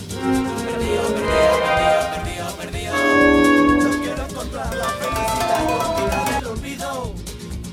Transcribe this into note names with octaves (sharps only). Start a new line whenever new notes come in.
C4 F#4 A#4
A#3 A#4
G#3 A3 C#4 A#4
E3 A#4 C5 D#5 B5 C6
D#5 F5 G5
E2 D4 C#5
C5
D5
A3
A3
E5
F4
D#4
B4
E5
G3
G#4
C#4